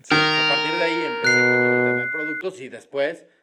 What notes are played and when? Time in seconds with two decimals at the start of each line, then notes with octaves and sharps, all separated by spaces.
0.11 D#3 A#4
1.24 B2 F#6 C7